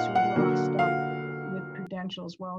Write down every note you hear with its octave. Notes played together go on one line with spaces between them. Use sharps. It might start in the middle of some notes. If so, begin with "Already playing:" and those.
Already playing: A#2 D#4 F5 F#5
F#5
D3 F#3 A#3
F5